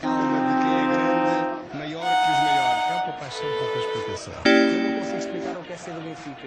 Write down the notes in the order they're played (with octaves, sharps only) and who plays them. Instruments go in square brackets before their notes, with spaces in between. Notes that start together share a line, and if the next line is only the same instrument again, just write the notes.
[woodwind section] F3 C4 D#4
[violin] D#4 F#5
A4 B4
[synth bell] A#3 C#4 E4 G4 D5 G5